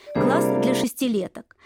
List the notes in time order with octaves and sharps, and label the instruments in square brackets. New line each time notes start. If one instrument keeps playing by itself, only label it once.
[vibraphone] D5
[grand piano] C3 G3 A#3 D4 [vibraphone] G#4 C5
[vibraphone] F4 G#4
D5 F5